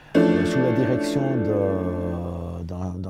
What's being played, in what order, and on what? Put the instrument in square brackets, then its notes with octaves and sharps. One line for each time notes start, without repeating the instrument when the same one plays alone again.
[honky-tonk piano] E3 F3 A3 C#4 D4